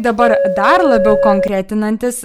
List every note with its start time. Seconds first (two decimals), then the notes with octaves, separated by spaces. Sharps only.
0.19 C#5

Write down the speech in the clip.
dabar dar labiau konkretinantis,